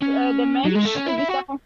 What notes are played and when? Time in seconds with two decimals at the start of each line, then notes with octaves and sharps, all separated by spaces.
0.02 C#4
0.65 F#3
0.76 G#3
0.86 A3
0.97 C#4
1.08 E4
1.19 E4
1.29 F#4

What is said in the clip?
äh, der Mensch sich davon